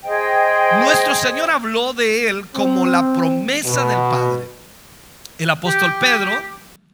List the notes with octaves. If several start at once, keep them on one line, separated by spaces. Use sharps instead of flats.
G#4 C5 D#5 G5
C4
B2
G4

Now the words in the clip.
Nuestro Señor habló de Él como la promesa del Padre. El apóstol Pedro